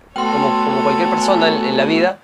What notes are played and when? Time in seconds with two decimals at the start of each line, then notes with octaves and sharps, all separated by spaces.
0.16 A3 B3 F#4 A4 C#5 G5 C6
1.22 G#5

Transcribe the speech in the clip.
Como, como cualquier persona en, la vida.